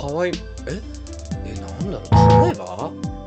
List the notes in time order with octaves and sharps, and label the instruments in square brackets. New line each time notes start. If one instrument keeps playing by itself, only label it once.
[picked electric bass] E2 A2 [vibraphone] B4 G#5 A#5